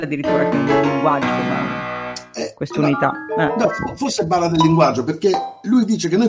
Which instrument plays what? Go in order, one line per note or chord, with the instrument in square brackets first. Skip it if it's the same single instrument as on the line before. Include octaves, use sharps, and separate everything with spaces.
[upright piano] F3 A3 D4 D#4
A#2
A3 E4 G#4 C#5
C#4 F4 A#4
B1 B2
[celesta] F4 D#6
G#5 D6 D#6 F6
D#4 G#6
A4 D#5 A5
A#4 D5 E5 F#5 A#5 B5
C#6 E6 G6 B6
[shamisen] B5
G5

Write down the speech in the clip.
addirittura che un linguaggio ma un eh, questa unità. Eh. No, forse parla del linguaggio perché lui dice che noi